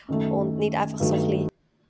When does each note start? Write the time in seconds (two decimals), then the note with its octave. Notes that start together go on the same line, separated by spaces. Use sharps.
0.08 F#2 D#3 A3
1.00 G2 D#3 F#3 A3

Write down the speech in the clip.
und nicht einfach so ein bisschen